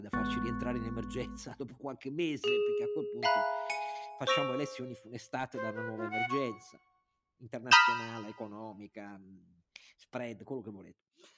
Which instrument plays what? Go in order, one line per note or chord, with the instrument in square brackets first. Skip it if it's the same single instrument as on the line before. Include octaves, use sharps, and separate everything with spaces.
[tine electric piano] A1 G#3 B3 C#6 F#6 A6
[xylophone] G#4 E7
E5 F5 G#5 A#5 B5 F#6
G#5 C#7 D#7
C5 C#6 E6 A#6 D7 F7
[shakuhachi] C5
B4
F4
F#5
C#6
[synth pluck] A#5 B5 D#6 F6 G6 E7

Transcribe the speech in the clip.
da farci rientrare in emergenza dopo qualche mese, perché a quel punto facciamo elezioni funestate da una nuova emergenza internazionale, economica, mh, spread, quello che volete.